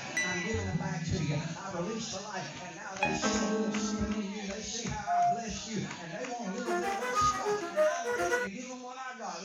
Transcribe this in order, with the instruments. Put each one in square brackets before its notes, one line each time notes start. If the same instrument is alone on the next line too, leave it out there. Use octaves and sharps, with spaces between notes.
[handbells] B6
[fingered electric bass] F#2
D#3 F3 B3
[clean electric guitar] D#2 G#5
G#3 A3 C4 D#4
[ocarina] F5
[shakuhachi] F4
G5
B4
D#6
G5
G#4
F4
D#5
F5
B4
F4
B4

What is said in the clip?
I'm giving them back to you. I release the life. And now they see a little something in you. They see how I blessed you. And they want a little bit of what you got. And I'm ready to give them what I got.